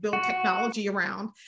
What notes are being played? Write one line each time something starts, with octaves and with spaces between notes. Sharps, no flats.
F#4